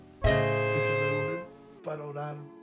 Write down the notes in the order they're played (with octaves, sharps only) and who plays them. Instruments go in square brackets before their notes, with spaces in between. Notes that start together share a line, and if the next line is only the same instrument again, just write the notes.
[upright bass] A2 [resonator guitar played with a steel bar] C#3 D#5 E5 [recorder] G#4 [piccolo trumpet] C5